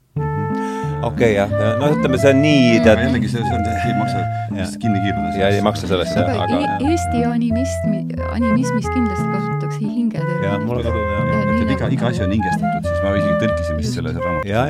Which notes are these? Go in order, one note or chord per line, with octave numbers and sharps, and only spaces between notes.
D3 A4
G#3 C4
D3
G#3 C4
G#2 D5
E3 B3 D4 A4
B4
C5
D5
G#2 E5
E3 B3 D4
F2
C3 G#3 B3
G#5
F2 F5
C3 G#3 B3
A2
G#3 D4
A2 F5
G#3 D4
G#2
F3 B3 D4
E5
G#2 F5
G#5
F3 B3 D4
G#5
F2 F5 G#5
E3 B3
F2 E5
E3 B3
E2 C5
C5
C3 E3 A3
B4
E2 G#4
C3 E3 A3
D3
A3 D4
D3 B4
A3 D4
E2 C5 D5
C3 E3 A3
E2
C3 E3 A3
F2 D5
G#5
E3 G#3
F5
F2 D5
E3 G#3
E2
B2 B3
C5